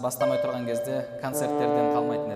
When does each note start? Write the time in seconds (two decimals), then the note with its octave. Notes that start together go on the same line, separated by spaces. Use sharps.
0.21 D5
1.33 D3